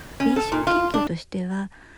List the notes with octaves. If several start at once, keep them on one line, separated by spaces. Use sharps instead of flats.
C#4
A4
A#2
F4
D4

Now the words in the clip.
臨床研究としては